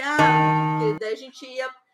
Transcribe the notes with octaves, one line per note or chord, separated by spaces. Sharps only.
D#3 A5